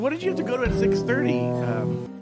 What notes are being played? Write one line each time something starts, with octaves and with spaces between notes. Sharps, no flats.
G#1 C3 F#3
G1 E3 G3
B2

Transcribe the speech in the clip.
what did you have to go to at six thirty? Um,